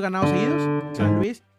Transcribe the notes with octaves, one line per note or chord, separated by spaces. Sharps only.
D3
G#2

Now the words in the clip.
ganados seguidos. San Luis,